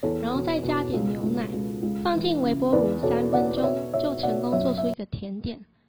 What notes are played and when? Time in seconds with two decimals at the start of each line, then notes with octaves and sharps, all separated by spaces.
0.03 E2 A4 C#5
0.34 B2
0.63 B2
0.93 C#2
1.23 C#2
1.53 C#2
1.83 C#2
2.14 E3
2.42 C#3
2.72 E2 B4 D5
3.02 B2 A4 C#5
3.33 B2 D5 F#5
3.57 D5
3.63 B2 C#5 E5
3.93 B2 C#5 E5
4.23 B2 D5 F#5
4.52 F#2 C#5 E5
4.78 E5